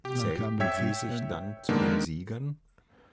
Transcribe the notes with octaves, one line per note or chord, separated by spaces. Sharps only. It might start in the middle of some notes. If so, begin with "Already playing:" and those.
G4
C#5 E5 G5 E6 G#6 B6
D3 D#3 G#3 A#3 B3 D4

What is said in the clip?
Dann Zählten das Sie Kriegsende. sich dann zu den Siegern?